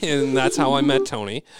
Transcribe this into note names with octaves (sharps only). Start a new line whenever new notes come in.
A4
G4
F4
D4
B3
C4
D4
G4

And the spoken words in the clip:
and that's how I met Tony.